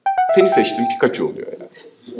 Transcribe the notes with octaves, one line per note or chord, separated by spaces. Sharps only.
G5
F#5
E5
E5
G5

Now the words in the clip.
seni seçtim Pikachu oluyor yani.